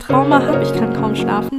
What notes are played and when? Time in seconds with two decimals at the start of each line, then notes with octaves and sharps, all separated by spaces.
0.09 C#3 A#4 C#5
0.31 F#3 A#3 C5 D#5
0.48 D#5
0.53 C#3 A#4 C#5
0.75 F#3 A#3
0.96 C#3
1.18 F#3 A#3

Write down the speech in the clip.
Trauma habe. Ich kann kaum schlafen